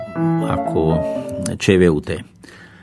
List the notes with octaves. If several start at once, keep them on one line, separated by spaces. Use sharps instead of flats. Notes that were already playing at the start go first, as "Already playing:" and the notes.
Already playing: E5
E3
A3 C#4
F5
E3 E5
A3 C#4 D#5
C3 D5